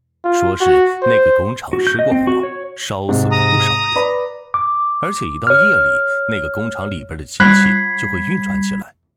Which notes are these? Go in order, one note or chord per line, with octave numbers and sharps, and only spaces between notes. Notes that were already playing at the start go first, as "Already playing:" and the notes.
F4
F#4
C5
F#4
G6
D#5
C4
F#4
C#5
G#2 C3
A#5 D#6
B4 D5 B5
D6
C#5 F6
G3 B5 F#6 G#6 B6 C7